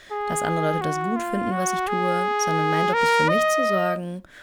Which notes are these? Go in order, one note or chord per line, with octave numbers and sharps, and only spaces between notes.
G#4
F#4
F4
F#4
G#4
A#4
D#5